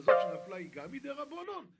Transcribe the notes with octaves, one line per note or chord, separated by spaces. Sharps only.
C5 D5 D#5 F5